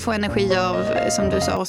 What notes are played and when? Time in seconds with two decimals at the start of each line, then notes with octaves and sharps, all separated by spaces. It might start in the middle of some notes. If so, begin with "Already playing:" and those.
Already playing: F1 F2
0.28 A#1 A#2
0.50 C#5
0.73 D#5
0.87 D#5
0.96 F5
1.19 F1 F2 C#3 D#5
1.32 D#5
1.41 F5